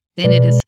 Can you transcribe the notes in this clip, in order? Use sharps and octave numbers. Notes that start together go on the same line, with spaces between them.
B2 G#3 B4 D5